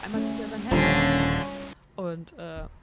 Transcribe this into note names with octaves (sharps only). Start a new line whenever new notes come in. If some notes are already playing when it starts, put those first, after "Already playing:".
A3 C#4
D#1 D3 F3 G3 C#4 F4 G4